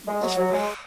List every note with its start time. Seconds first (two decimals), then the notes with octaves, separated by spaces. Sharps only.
0.07 G#3
0.22 F#3
0.37 F#3
0.52 G#3